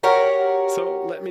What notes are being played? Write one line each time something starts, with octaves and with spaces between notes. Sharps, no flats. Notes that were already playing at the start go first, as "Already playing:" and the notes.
F#4 G4 A#4 C#5